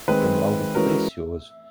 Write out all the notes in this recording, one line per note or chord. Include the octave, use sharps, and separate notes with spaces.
D#3 G#3 C4 B4
E3 G#3 C#4 F#4 A#4 B4